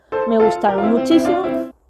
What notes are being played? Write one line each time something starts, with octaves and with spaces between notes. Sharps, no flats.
A4 C5
F4 A4
G4 A#4
F4
C4 E4
C4
C4 E4
D4 F4
C4 E4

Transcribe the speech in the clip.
me gustaron muchísimo.